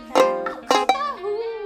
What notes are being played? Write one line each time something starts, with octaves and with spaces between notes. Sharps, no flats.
F3 G3 C5
C4 G#4
G5